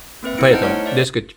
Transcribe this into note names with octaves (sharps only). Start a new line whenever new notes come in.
A#3 C4 B4 E5
B3 E4 C#7 D7
D#4 E4 C5 D#5 F#5 A5
A3 C#5 F#5 C6 F6
C5 D5 E5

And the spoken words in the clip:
Поэтому, дескать,